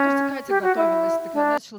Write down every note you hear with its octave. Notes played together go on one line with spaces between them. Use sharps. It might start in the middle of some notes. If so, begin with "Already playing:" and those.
Already playing: C#4
G4
F#4
E4
D4